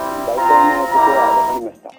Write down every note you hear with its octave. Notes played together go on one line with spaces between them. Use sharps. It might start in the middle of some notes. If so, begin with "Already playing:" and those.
Already playing: G3 C4 E4
C4 F4 A#5
G3 A#3 E4 A#5